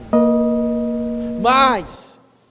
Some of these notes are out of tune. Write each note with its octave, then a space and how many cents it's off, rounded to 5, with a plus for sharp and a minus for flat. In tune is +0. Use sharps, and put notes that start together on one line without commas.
A#3 +0 B4 -40 D#5 +0